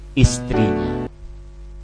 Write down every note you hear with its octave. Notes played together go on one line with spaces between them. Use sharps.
B2
A3 D4 F#4
B2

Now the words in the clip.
istrinya.